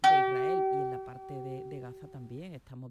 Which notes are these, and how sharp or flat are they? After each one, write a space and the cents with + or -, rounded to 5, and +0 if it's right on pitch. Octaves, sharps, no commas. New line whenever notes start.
G4 -40